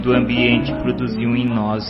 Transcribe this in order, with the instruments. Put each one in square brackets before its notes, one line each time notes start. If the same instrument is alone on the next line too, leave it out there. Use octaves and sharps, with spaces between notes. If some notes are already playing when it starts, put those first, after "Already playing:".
Already playing: [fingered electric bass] F#3
[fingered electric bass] A3 [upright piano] C4 D4
[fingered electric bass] C4 [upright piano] C#4 D#4
[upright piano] D4 E4
[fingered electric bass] C#3
[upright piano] C#4 D#4
[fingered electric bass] F#3
A3
C4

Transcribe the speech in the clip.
do ambiente produziam em nós